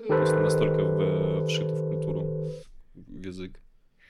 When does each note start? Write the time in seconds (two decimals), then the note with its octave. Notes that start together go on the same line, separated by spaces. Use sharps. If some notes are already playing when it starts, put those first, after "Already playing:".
0.09 D#3 G4 A4 B4 C5